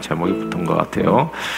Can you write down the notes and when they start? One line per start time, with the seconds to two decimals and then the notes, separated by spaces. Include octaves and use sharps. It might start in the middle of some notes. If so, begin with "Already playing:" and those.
0.25 E3 A3 E6
0.95 E2 G2 A#2 D3 E3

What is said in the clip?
제목이 붙은 것 같아요.